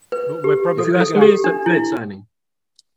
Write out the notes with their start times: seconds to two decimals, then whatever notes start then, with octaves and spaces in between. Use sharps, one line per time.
0.12 B4
0.44 G4
0.78 A4
1.00 A4
1.21 G4
1.44 D4
1.66 E4